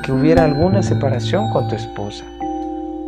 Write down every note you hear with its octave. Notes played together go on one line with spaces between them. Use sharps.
C4
A2